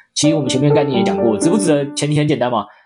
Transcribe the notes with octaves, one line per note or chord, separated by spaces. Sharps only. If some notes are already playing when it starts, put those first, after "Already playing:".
D5
D4
A4
G3
D5
D4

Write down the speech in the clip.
其实我们前面概念也讲过，值不值得？前提很简单嘛，